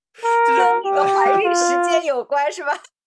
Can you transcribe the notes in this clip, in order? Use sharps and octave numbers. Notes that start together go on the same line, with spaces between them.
A#4
G4
F4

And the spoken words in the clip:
就是跟那个怀孕时间有关，是吧？